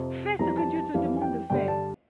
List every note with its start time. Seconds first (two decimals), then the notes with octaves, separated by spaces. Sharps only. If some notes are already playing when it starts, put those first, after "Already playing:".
Already playing: F2 C3 F3
0.39 F2 E3 G3 A#5
0.57 A5
0.76 A5
0.94 F2 E3 G3 F5
1.22 G5
1.50 G2 D3 G3 G5
1.68 A5